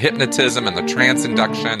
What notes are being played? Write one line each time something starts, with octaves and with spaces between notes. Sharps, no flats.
A#3
D4
D#3
G4
A#3
D4
D#3
A3
D3